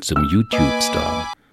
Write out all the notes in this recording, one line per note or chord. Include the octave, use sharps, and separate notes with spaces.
E6
A#3 B4 D#5 G#5 B5 D6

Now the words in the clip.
zum YouTube-Star,